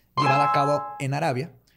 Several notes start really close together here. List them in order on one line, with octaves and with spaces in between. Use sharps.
C6 E6 G#5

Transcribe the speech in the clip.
llevada a cabo en Arabia,